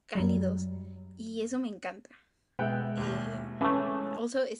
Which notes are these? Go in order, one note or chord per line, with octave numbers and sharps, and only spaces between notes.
F#2 F#3 G3
B2 G#3 B3 E5 G5 F#6
A1 D#2
E3 A3 C#4 G#4 B4 A5